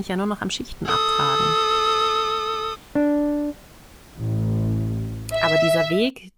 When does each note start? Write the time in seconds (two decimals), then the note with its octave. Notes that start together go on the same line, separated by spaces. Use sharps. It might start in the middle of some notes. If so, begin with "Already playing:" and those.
0.85 A4 D#6
2.95 D4
4.17 A1
5.33 E5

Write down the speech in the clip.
ich ja nur noch am Schichten abtragen. Aber dieser Weg